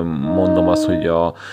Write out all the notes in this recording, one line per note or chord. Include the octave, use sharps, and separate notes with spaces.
D#4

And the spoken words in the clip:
mondom azt, hogy a,